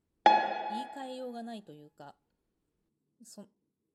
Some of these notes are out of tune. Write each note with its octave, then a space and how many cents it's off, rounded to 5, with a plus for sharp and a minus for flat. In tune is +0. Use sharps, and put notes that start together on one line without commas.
G#5 +30